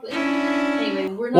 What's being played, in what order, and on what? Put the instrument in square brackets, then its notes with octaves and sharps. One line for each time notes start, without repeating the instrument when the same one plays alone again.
[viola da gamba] C#4 D4 E4